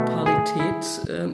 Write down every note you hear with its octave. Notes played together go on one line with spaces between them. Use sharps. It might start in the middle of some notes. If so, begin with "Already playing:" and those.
Already playing: B2 A3
G#4
E4